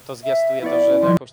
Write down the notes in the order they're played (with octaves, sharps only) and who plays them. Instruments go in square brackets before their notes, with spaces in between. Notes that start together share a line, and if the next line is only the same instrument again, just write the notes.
[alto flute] E5
[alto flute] B3 [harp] E4 C#5 D5
[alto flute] C#4
[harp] F3 G3 [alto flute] C6